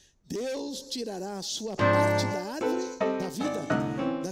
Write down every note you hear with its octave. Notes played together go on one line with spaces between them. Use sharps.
G#2 F3 C4 D4
C4 A4 B4
G3 C4 A4 D#5
G#1 D5
C2 A2 D3 D#5 E6 F#6
E3 C4 C#4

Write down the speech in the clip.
Deus tirará a sua parte da árvore da vida, da